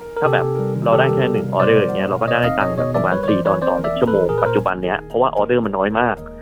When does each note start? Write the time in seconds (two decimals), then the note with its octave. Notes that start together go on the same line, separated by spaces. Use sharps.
0.17 A#4
0.25 C3 G4 A4
0.41 C3
0.59 G3
0.76 D#3
0.92 C3 G4 A4
1.09 G3
1.27 G3
1.43 C3
1.60 B2 C5 D5
1.77 G3
1.94 G3
2.10 B2
2.27 B2 C#5 D#5
2.44 C4 D#5 F5
2.61 B2 C#5 D#5
2.78 B2 C#5 D#5
2.94 E3 D5 E5
3.11 G3 B4 C#5
3.23 C#5
3.28 E3 C5 D5
3.45 E3 B4 C#5
3.62 C4 C5 D5
3.78 E3
3.84 D5 E5
3.96 C4
4.07 A4 B4
4.13 E3
4.29 A#2 G#4 A#4
4.38 B4
4.46 A#2 A#4 C5